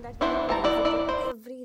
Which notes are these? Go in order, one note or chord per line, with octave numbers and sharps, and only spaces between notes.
E3 B3 D4 E4 C5
E3 A5 A#5
B3 E4 D5
E4 D5
C5